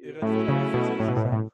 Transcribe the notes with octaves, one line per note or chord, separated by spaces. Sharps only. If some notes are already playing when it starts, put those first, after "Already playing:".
A2 F#3 A3 C#4 E4 A4
C#3
B2
A2
B2
A2
B2
A2